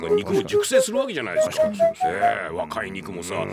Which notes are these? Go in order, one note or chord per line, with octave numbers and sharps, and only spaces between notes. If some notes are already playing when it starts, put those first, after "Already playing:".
G#4
G4
G#4
C5
C#5
D#5
D#5
E5
F#5
F5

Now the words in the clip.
か肉も熟成するわけじゃないですか。えー、若い肉もさ